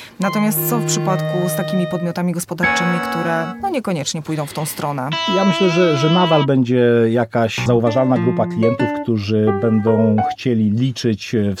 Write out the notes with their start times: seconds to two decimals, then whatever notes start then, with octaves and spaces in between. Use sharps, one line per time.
0.22 D#3 C6
0.57 F4
1.09 D#5
2.63 A#3 C#4 B4 F#5 G#5 E6 G#6 C#7
5.13 E4
7.58 B1
7.87 D4
8.16 F3
8.63 C#5
8.79 D4
9.47 G4
9.87 A#4
10.18 F#5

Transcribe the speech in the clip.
Natomiast co w przypadku z takimi podmiotami gospodarczymi, które no niekoniecznie pójdą w tą stronę? Ja myślę, że, że nadal będzie jakaś zauważalna grupa klientów, którzy będą chcieli liczyć w